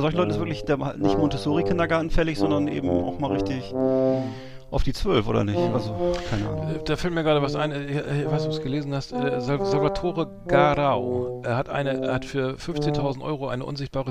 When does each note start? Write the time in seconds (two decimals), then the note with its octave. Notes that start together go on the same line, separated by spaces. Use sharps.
0.13 G#2
1.02 G2
1.48 G2
2.37 G2
2.83 F2
3.27 G2
3.72 C3
5.53 F3
5.97 F3
6.42 D#3
7.33 D3
8.23 D#3
9.13 B3
9.57 G3
10.47 F3
10.92 B2
11.82 C3
12.72 D3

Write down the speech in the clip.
solchen Leuten ist wirklich der, nicht Montessori-Kindergarten fällig, sondern eben auch mal richtig Mhm. auf die zwölf, oder nicht? Mhm. Also, keine Ahnung. Äh, Da fällt mir gerade was ein, äh, ich weiß nicht, ob du es gelesen hast, äh, Sal Salvatore Garau, er hat eine, er hat für 15.000 Euro eine unsichtbare